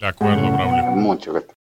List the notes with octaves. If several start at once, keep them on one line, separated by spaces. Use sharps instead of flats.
G#2 G#3 G4 F#5
A2 C#3
B2